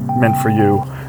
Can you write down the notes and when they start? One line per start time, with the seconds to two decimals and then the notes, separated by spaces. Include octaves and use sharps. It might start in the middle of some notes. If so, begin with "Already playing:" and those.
Already playing: A2 G3 A#3
0.09 G5
0.25 G5
0.59 G5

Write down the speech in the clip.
meant for you.